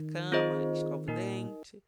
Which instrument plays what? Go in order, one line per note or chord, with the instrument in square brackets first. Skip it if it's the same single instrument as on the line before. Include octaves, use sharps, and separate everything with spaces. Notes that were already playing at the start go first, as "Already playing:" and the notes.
Already playing: [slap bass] D#3
[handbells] C4 F4 G#4 C5 D#5
[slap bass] A#2 [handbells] D#4 A#4 D#5